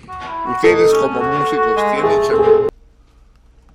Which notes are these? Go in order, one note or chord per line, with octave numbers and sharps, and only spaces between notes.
F#4
E4
F#4
D#4 A4
C#4
F#4
F#4
F#4
G#3
C4
A3 G#4
C4 A4
G#4
A4